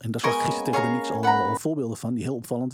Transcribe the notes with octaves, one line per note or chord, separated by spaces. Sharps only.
G#3 B3 A#4 D#5 G#5 C#6
A#3 C#4
G#4 C#5 F5 A#5
B4 F#5 A#5